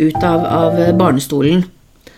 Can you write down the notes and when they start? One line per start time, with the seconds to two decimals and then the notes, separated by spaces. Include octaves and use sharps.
0.15 A2 G5
0.38 F5
0.49 A2
0.62 D5
0.85 A2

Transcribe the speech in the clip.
ut av, av barnestolen.